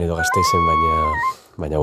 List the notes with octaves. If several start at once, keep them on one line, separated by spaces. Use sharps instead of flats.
F#5
C6
C#6
C6
A#5
C6